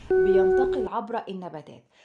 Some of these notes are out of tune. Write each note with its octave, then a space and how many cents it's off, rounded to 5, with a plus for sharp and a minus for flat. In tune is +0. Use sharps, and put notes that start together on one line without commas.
F#4 +20